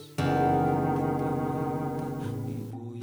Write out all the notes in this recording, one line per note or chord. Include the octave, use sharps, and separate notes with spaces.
F#1 E2 D#3